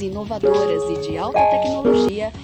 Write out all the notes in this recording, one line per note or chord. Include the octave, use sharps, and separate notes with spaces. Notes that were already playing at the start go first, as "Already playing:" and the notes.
G#4 C#5
D#5 G#5 A5
B3 G#4 A#4